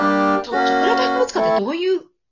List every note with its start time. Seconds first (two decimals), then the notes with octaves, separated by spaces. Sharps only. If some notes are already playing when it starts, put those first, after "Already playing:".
Already playing: G3 A#3 D4 G4
0.52 A#3 C#4 F#4
1.35 A3 C4 E4 A4